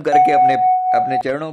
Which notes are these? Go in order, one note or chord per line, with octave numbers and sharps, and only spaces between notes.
F#5